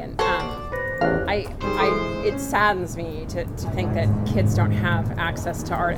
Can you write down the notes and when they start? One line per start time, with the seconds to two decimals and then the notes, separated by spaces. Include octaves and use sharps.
0.19 F#4 A4 C5 C#5 C6
0.40 D5
0.72 B4 C5 A#6
1.01 A1 E2 A2 G4 C#5 F5 F#6
1.62 D#3 G3 G#4 C5
1.80 E3 G#3 A4
2.32 C#4
3.79 G#2